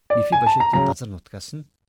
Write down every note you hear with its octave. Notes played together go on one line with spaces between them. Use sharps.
D5
G#5
A5
A#5
C#3 F#3 A#5